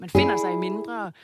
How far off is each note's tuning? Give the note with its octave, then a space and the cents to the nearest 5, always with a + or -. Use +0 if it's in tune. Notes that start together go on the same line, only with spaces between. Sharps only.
E4 +0 G#4 +0 D5 +0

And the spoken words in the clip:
Man finder sig i mindre.